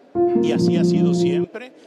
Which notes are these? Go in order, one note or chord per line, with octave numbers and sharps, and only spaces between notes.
F4
A#3
F3
F3
F3
F4